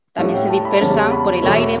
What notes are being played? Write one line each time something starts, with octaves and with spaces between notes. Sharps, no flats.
A2 G3 C#4 F#5
G5
A5
B5
E2 C#3 G3 C#4 A5
B5
E2 B2 A3 C#4